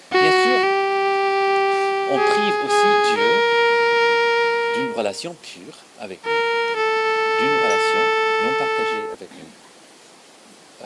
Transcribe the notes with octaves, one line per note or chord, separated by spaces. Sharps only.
F#4
G4
G#4
G#4
A#4
A#4
A4